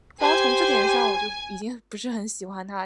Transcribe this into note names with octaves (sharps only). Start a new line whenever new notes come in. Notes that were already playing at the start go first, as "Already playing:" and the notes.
G4 C5 G#5